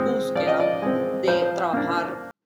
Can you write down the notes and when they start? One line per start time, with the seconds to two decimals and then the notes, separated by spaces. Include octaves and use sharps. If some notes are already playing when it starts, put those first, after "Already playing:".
Already playing: G#3 C4
0.35 F3 D5
0.47 D#5
0.60 D5
0.82 G#3 C4
1.28 F3 C5
1.73 A#3 D4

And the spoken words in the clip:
búsqueda de trabajar